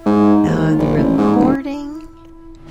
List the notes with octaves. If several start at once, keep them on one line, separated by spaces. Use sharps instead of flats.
G#2
D#2
A#1
A1
G#2
D#1